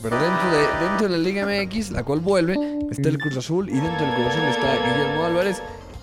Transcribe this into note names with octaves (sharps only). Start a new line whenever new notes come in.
D#4 E4 G4 B4 D5 D#5
D4
C#3
A6
A#3 B3 A4 D5 A#5 G#6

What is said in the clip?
pero dentro de, dentro de la Liga MX, la cual vuelve, está el Cruz Azul y dentro del Cruz Azul está Guillermo Álvarez.